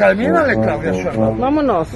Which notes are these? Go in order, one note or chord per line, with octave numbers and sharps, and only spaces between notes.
F#2
A2
F#2
A2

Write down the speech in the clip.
Camínale, Claudia Sheinbaum. Vámonos.